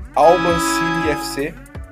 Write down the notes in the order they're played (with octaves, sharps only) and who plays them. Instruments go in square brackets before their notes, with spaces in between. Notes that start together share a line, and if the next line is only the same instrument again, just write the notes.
[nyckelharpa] C#4 E4 [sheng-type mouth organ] G#5 D#6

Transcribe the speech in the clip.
Albans City FC.